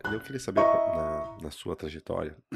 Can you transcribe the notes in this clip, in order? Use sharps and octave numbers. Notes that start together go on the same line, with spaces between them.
F#6
E4 D#5 E5 A#5 C#6